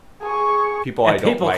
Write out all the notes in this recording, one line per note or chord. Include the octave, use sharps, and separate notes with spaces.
G#4 C#6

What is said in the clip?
People I don't people like.